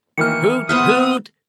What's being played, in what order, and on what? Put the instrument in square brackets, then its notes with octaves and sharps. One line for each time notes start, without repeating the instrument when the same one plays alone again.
[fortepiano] D#3 E3 A#3 [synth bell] F6 C#7
[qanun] B3 C5 E5 [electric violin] F#5 D#6 [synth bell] F6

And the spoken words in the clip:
Hoot, hoot,